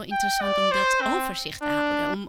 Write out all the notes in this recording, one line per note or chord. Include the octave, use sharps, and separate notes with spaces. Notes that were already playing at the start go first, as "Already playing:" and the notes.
G5
D5
C5
C4
D4